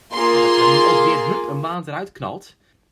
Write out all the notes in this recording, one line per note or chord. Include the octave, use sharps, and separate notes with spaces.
A#3 F4 G#4 C6